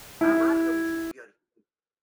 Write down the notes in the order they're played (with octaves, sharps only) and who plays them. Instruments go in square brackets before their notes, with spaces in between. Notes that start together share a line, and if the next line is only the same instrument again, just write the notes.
[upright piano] E4